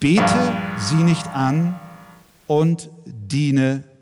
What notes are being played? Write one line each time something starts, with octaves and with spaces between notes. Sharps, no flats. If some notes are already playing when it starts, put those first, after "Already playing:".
A#1 G2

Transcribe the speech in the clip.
Bete sie nicht an und diene